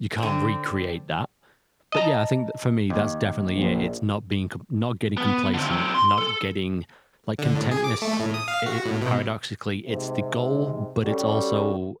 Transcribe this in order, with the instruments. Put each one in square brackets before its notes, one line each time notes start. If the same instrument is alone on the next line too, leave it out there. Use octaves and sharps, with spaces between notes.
[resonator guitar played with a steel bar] D3 C4
[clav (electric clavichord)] D#5 A5 A#5
D#2
[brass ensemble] A#1
[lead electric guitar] B3
D3 C4
F#3 C4
C6
A4
[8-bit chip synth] D3
A2
G#4
D6
A3
A2
D#6
F5
F#4
A2
B2
[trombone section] G#2 C3
G3 C#4 F#4 G4 A4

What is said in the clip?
You can't recreate that. But yeah, I think that for me, that's definitely it. It's not being, not getting complacent, not getting like contentness. It, paradoxically, it's the goal, but it's also